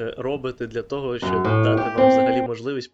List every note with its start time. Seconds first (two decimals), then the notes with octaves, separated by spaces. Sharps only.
1.22 F#2
1.45 A2
1.77 G4
1.98 C4